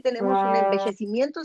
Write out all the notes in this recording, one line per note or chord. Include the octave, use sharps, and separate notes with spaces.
G3